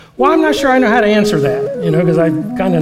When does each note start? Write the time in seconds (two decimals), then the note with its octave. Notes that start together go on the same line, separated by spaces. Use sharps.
0.19 F#4
0.47 G#4
0.57 C#5
0.66 B4
0.76 G#4
1.66 C#5
1.75 B4
1.83 G#4
1.91 F#4
2.21 D#4
2.42 G#3
2.49 B3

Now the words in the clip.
Well, I'm not sure I know how to answer that, you know, because I kind of